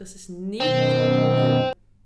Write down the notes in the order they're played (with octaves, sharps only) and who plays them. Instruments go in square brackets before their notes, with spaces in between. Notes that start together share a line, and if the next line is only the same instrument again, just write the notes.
[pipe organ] F#2 B2 D#3 [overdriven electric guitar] C4